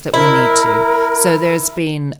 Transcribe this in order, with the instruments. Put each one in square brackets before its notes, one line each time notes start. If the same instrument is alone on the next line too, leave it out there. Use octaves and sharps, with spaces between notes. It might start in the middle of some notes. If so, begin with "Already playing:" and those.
[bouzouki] E4 [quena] A#4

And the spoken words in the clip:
that we need to. So there's been